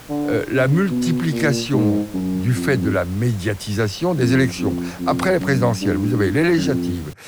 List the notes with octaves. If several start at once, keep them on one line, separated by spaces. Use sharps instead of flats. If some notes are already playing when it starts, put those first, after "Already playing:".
D3
C#3
B2
A#2
G#2
F#2
F2
F#2
F2
F2
F2
F2
F#2
G2
F#2
F2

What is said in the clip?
euh, la multiplication du fait de la médiatisation des élections. Après les présidentielles, vous avez les législatives,